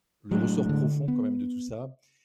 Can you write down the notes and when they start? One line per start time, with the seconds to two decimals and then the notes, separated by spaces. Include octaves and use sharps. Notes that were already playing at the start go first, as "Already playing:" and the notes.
0.31 A2 F#3 G#3 D4
0.69 D3
1.08 B3